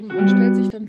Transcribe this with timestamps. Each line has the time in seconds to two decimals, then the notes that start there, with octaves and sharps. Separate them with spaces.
0.10 F#4
0.18 G3
0.27 B3